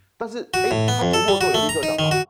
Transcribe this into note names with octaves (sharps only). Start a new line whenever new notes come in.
F#4
A2
B3
F2
A4
G3
F#4
A3
A#5
D#4
D#3
F#4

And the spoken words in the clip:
但是，哎，它突破之后有立刻涨吗？